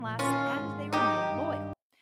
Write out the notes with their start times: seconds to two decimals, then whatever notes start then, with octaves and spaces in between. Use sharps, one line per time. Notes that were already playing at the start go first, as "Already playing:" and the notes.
Already playing: A#2 F3
0.18 D#3 C#4 F4
0.56 G#2
0.93 D#3 D#4 G4
1.30 G2